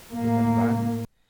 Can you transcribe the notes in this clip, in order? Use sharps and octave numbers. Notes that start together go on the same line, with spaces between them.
A2 A#3